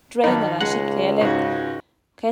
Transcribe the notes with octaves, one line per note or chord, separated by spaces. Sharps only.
G2 D#3 F#3 D#4 B5
C#2 G#3 F#5
G#2 C#3 F#4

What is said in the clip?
drainer deg skikkelig, eller hva